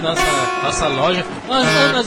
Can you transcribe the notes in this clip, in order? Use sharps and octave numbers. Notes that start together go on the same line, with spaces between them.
F4 F#4
D#3 G#3